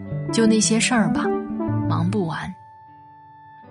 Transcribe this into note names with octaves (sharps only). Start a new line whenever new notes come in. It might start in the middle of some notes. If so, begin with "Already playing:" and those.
Already playing: G2
D3
D4 E4
G3
E3
G3
G3 A3
B3
A3 D4
G4
D4
A3
E4
A2 D4
A2
D4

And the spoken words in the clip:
：“就那些事儿吧，忙不完。”